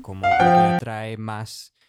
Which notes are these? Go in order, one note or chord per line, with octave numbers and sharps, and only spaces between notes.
F5
F#5
F3 G5